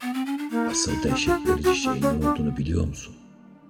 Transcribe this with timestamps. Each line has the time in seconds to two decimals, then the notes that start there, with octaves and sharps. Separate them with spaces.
0.01 B3
0.14 C4
0.26 C#4
0.38 D4
0.50 A#3 D#4
0.69 E4
0.88 D#4
1.07 C4 D4
1.26 F4
1.46 F#4
1.64 C#4 F#4
1.83 C4
1.93 B3
2.00 C4 C#4
2.09 B3
2.22 B3 D4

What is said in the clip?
Asıl dehşet verici şeyin ne olduğunu biliyor musun?